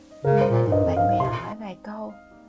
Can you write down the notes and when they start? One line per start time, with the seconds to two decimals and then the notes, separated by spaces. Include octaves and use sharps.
0.25 C#3 A#4
0.41 C5
0.48 A#2
0.66 G#2
0.72 G2 D#5
0.84 F2
0.96 G2 F5
1.08 G#2
1.20 C3 C6
1.28 A#2